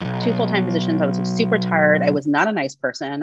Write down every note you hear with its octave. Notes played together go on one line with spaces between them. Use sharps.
B1 F2